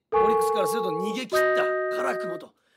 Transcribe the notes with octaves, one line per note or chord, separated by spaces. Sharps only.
A4 A#4 G#5 C#6
F#4 D#5 D#6 G6 A#6